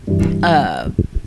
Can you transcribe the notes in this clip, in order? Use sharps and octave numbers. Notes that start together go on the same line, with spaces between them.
G2 E3 G3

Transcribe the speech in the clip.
Uh,